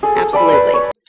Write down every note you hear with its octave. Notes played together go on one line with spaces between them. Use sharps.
G#4 A4
A4
D5 A5 B5
B4 B5
C#5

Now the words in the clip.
Absolutely.